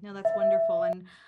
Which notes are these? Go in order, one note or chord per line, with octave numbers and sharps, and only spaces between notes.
E5